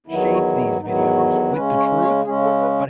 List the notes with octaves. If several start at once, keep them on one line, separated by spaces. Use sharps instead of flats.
E2 D#3 F#3 B3 E4
F#4
E4
E2 D#3 F#3 B3 D#4
E4
F#4
A4
C#3 G#3 C#4 B4
C#5
C#5
C#3 G#3 C#4 G#4
A4
B4